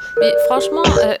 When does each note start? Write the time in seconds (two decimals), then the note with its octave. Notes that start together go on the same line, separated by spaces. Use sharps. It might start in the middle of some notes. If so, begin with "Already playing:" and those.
Already playing: F#6
0.17 A#4 D5
0.56 G4
0.96 A#4 D5